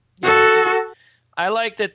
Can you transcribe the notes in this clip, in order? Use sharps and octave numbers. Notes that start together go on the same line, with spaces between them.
F#4 A4